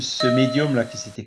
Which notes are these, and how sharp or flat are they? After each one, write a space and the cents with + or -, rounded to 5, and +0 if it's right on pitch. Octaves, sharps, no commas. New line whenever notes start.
D#5 +0 E6 -30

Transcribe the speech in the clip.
ce médium-là qui s'était